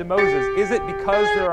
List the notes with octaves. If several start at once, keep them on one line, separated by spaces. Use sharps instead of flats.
G4 A6 C#7
G#4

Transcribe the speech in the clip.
to Moses, Is it because there